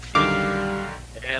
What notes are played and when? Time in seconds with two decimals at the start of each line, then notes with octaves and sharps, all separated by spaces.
0.15 F#2 D3 D#3 G3 F5 D6